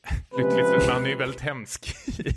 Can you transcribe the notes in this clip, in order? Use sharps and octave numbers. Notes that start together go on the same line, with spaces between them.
C#2 C3 F3 G#3 B4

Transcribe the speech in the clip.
Lyckligt slut, men han är ju väldigt hemsk.